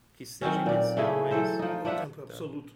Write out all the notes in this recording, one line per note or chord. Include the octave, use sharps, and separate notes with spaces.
D#3 F#3 C4 C#4
A#2 D5
C#3 A3 E4 G#4
E3 F#3 A4 C5
F3 D#4
F3 D5 E5 F#5